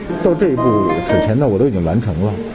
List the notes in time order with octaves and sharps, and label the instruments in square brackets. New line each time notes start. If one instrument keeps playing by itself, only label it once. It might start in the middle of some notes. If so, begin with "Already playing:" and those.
[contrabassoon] D2 [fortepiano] F3
[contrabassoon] E3 [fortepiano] D#5 [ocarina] C6
[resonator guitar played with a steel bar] F4
[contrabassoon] A2 [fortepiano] D4 [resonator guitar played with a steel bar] D#4 [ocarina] A#4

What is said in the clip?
到这一步此前呢，我都已经完成了，